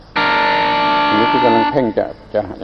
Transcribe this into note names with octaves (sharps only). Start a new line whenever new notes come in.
D4 A#4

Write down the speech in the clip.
หรือที่กำลังเพ่งจะจะ